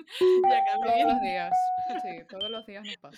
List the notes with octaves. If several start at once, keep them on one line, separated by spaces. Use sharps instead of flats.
F#4
G5
F5
G5
F#5
G7